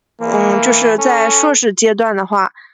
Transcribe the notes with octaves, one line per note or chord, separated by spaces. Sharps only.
E3 A#3
C#4 A4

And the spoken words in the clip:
嗯，就是在硕士阶段的话，